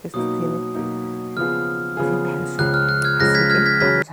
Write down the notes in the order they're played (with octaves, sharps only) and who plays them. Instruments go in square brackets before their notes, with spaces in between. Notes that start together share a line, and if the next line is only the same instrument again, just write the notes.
[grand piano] B2 F#3 A#3 D#4 [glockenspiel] D#6
[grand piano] B2 F#3 A#3 D#4
[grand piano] C#3 F3 B3 F4 G#4 [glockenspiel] F6
[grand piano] C#3 F3 B3 F4 G#4
[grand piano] C#2 C#3 F3 G#3 [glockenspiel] F#6
[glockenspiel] F6
F#6
F6 G#6
[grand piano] C#2 C#3 F3 G#3 [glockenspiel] F#6 A#6
[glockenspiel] G#6 B6
F6 G#6
G#6 B6
[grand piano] C#3 F#3 C#4 [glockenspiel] G#6 B6